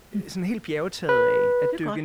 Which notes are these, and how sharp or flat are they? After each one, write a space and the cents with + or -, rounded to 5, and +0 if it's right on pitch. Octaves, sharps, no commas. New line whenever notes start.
B4 -15